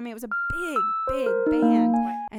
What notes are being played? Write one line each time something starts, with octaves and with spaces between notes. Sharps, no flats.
F6
E6
C5
A#4
D#4
A#3
G#5